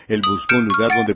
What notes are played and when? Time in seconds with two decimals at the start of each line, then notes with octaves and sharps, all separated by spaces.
0.23 D#6 F#7
0.49 F6 G6 C#7 D7 E7
0.70 C#6 F6
0.90 F#5 A6 D7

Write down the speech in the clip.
él buscó un lugar donde